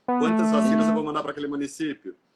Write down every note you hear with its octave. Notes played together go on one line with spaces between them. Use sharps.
B3
A3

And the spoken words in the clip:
Quantas vacinas uhum. eu vou mandar para aquele município?